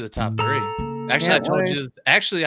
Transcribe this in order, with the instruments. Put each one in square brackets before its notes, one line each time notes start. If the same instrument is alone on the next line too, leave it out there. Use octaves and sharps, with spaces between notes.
[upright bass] A2 E4
[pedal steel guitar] A4 A#5 E6
[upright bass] C#3 A#3